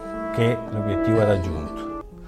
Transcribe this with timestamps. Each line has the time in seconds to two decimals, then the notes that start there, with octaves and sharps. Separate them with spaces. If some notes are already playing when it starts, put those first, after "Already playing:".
Already playing: E4 A4
0.14 A3
0.41 A3
0.66 D4 E4
0.91 E3
1.17 E3
1.44 A3 D4
1.70 E3